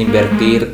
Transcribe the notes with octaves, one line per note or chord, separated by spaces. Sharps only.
A#3
G#3